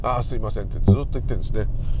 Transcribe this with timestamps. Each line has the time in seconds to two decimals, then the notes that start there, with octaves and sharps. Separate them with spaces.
0.88 G2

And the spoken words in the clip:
ああすいません」ってずっと言ってるんですね。